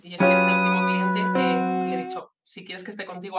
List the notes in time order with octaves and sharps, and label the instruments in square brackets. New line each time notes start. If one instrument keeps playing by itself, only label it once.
[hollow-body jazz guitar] F#3 G4 C#5 [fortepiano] C#4 F4 [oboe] B4 [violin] D#6
[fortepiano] C4 [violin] F#4